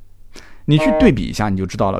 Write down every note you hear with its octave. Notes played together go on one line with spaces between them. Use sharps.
D#3